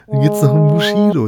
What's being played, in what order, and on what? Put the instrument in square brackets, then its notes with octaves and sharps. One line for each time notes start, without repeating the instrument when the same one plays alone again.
[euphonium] G#3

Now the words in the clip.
Dann geht's doch um Bushido.